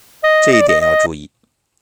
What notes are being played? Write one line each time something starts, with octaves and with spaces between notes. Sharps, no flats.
D#5
D#5
D5
D#5
D#5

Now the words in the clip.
这一点要注意。